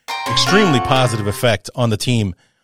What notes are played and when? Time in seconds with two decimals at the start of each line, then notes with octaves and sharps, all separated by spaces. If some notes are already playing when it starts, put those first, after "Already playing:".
0.08 G5 A#5 C6
0.26 B2 C#4 C6
0.46 C4 F4 F#4 A4 C#5 F#5
0.96 C3